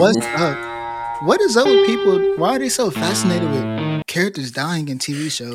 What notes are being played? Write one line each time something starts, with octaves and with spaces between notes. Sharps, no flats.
A#2
G4
A2
D#3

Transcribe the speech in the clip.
What's up? What is up with people? Why are they so fascinated with characters dying in TV shows?